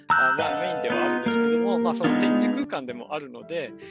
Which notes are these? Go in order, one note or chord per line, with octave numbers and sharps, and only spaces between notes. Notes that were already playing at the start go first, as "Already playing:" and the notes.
A#5 E6 F#6 G6
B4 D#5 F5 F#5 A5
B3 D#4 F4
A#3 A#4
G#3 B3 D4 D#4 F4